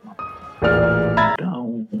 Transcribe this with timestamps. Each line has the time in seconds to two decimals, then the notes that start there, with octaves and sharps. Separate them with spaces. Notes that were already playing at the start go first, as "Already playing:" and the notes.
0.19 D#6
0.62 A1 A#2 G#4 D5 F6
1.17 E5 A#5 B5 E6 G#6 A6